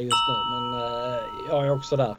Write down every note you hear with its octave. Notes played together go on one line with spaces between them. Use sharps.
A#5 E6 F#7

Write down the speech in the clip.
just nu, men eh, jag är också där.